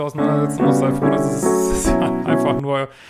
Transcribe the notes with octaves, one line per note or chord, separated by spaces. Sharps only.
D3 A3 C#4
C#3 G3 B3 F#4
D3 G3 C#4 E4
F#3 A3 C#4 F#4
B2 F#3 C#4 E4
B2 F#3 C#4 E4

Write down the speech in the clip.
auseinandersetzen musst, sei froh, dass es einfach nur